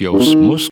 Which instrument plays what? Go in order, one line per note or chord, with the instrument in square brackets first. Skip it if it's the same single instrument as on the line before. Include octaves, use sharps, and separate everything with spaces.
[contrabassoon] G2
B2
D#3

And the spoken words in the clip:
jausmus,